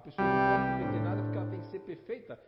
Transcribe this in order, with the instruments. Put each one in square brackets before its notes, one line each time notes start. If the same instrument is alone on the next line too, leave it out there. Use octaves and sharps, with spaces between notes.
[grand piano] C2 C3 E3 [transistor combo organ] G3
[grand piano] A2 A3 D4 C5